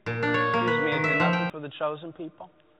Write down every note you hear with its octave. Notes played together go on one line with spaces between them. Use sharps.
A#2
D4
C#5
A#3
B4
D#3
E5
F3
G5